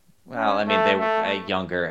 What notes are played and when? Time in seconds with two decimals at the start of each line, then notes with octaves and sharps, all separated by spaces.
0.36 C#4
0.68 A3
1.00 A3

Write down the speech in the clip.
Well, I mean, they uh, younger.